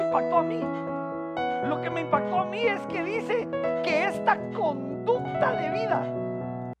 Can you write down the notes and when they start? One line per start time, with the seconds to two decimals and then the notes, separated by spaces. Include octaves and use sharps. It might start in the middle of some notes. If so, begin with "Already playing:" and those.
Already playing: E3 E5
0.11 B3
0.37 E3
0.62 C#4
0.87 C#4
1.12 E3
1.37 B3 F#5
1.62 B2
1.88 B3
2.13 G#3
2.38 G#3
2.63 C#4
2.88 E3
3.14 B3
3.39 E3
3.53 C#5
3.64 B3 E5
3.90 G#3
4.14 G#3
4.39 B2
4.64 F#3
4.90 B2
5.15 C#3 F#5
5.25 F#5
5.34 E5
5.40 G#3
5.53 F#5
5.65 C#3
5.72 E5
5.91 B2 E5
6.15 F#3
6.41 B2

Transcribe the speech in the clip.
impactó a mí. Lo que me impactó a mí es que dice que esta conducta de vida